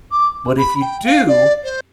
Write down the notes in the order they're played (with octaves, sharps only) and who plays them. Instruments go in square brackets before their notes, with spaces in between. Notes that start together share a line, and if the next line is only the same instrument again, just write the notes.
[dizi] D6
B5
G5
F5
D5
C5